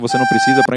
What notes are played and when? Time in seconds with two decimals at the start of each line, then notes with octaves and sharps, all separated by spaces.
0.09 G5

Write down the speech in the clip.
você não precisa para